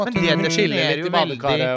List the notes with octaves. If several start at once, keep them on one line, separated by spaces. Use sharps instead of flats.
E3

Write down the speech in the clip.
At Men hun, det hun chiller definerer litt i badekaret.